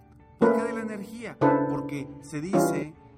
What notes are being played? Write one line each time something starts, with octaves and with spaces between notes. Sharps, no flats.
A3 A#3 C#4 A#4 B4
C#3 D4 E4 A4 B4 C5
E3 G3 C#4 D#4 F4